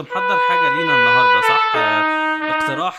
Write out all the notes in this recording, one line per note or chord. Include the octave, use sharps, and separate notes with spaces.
B4
B4
A4
D#4
D#4